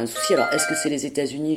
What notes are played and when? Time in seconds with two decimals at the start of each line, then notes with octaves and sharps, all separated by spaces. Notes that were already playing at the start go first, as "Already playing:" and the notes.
0.15 C5 D#5 D#6
0.37 F5 F6
0.58 D#5 G5 G6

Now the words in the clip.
un souci alors est-ce que c'est les États-Unis?